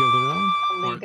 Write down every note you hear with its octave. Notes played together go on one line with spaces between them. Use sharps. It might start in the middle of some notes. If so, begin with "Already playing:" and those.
Already playing: D6
D6